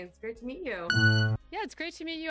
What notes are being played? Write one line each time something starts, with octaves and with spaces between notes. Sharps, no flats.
A2 F#6